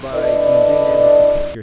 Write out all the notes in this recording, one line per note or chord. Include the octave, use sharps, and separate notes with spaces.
D4 E4 A4 B4 D5 D#5